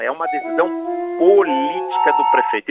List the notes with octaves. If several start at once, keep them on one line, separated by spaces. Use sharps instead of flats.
F#5
E4
F4 F5
C5 A5 F#6
F#4 G#5
F#5 A5 A#5 E6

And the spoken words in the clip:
É uma decisão política do prefeito.